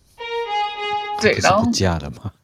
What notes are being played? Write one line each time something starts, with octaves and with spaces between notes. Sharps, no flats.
A#4
G#4
G#4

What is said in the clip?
对，然后不嫁了吗？